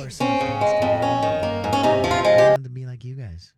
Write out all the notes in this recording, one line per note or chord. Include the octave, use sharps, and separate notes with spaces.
C4 C#4
C#3
G#3
F2
C#4
D#3
A#3
G#2
C#4
C3 D#4
F3
F4
G#3
G4